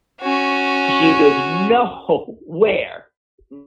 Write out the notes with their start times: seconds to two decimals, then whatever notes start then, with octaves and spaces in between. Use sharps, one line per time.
0.21 C#4 F#4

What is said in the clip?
she is nowhere